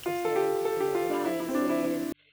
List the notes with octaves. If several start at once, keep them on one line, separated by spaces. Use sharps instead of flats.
F4
A4
G4
A4
G4
F4
D4
E4
E4
C4
D4
E4
E4